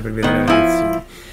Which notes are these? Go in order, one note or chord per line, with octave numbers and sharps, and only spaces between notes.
D#3 B3
F3 E4 G#5